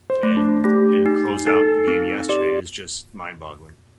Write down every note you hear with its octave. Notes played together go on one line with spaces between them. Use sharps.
C5
A3
D4
A3 G4
D#4
D#4 A4
C4
G4 D5